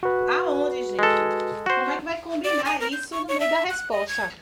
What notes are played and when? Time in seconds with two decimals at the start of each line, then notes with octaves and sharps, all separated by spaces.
0.03 F#4 B4
0.99 G#3 A4
1.66 F#4 C5
2.44 D5
2.65 G#5
2.80 A#4
2.92 G6
3.12 C#6
3.29 C#5
3.40 E5
3.70 F#6
3.91 D#5
4.08 G#6